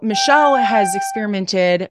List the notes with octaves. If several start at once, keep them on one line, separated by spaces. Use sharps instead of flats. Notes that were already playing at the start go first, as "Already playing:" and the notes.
G5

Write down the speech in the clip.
Michelle has experimented